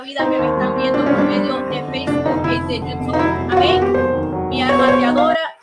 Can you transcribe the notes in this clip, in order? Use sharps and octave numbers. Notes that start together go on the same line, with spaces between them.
C4 D#4
D#2
G3
C4
C4 D4
C#4
G3
D4
G3
C4
D3
F2
F1 D4
F1 D#4
F1 E4
F2
D3
F1
D#4
F#3 E4
E1
F#4
D#2 F4
F#4
E1
G4
F#3 C5
D#3
F#3
E1
B3 C#5
C5
B2 C#5
D#4
F5